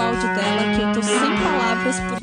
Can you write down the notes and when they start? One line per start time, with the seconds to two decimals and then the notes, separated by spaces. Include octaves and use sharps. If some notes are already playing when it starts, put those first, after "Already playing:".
Already playing: F#3
0.41 G#3
1.07 G#3
1.13 B3
1.18 A3
1.28 G#3
1.39 F#3